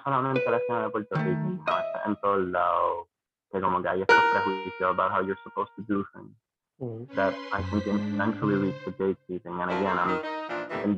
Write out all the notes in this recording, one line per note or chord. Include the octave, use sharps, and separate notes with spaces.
B4
D#3 A3
D#5 E5
A#4 F#6
C#4 B4 C6
F#2 C5 B6
G#2 G#3 D4
C#3 C5
F#2 F3 D4 E4 F#4 A#4
D#2 C4 A4
D#3
D#4
A#2 E3 F3 D4 F4
C3 D#3 E3 G3 A3 B3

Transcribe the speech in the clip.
solamente la escena de Puerto Rico, you know, está en todos lados, que como que hay estos prejuicios about how you're supposed to do things Mm-hmm. that I think eventually leads to gatekeeping. And again, I'm I've been